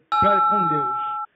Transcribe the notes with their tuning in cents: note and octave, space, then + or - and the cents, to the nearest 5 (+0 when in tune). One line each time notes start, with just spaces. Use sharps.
G#5 +25 E6 +25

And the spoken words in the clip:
pra, com Deus